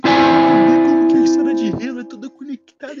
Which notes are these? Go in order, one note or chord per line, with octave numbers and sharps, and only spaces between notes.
C4 E4 C5 D5 G#5